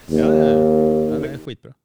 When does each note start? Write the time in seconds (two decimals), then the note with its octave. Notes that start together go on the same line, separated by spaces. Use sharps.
0.11 D#2